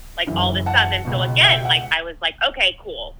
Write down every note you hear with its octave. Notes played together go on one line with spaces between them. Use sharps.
F#1 F#2 C#3 E3
F#5 A5
C#2 B2
E5 G5
F#5